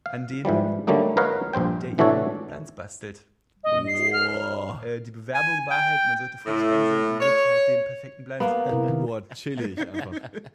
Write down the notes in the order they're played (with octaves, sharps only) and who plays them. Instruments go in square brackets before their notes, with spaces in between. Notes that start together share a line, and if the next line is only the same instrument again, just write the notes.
[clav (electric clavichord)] F5
G#2 E3 F3 G3
D3 F#3 G3 A3 A#3 D#4
A#4 B4 C#5 D#5 F5 F#5
A#1 G2 C5 G5
A2 E3 D4 F#4 A4 C#5
[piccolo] D#5
C7
F6
[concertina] G#5
G5
[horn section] A2
C#5
[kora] A#3 B3
[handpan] C3 E4 A#4
D#3